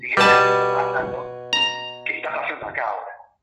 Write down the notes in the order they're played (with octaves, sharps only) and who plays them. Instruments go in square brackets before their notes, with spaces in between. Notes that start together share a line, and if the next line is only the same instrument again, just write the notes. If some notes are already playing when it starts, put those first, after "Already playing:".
[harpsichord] B2 F#4 G#5 [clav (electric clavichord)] G3 A5
[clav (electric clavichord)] A#5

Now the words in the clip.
Fíjate lo que está pasando, que está pasando acá ahora.